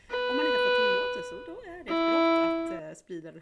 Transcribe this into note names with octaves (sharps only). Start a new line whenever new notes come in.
B4
E4